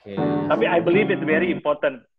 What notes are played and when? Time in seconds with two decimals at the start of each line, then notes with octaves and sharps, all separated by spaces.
0.17 E2 D3 A3 D4 F#4
0.55 E3 A3 C#4
0.93 C#3 E3 G3 C#4 F#4
1.30 G2 F#3 B3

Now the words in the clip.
Okay. tapi I believe it's very important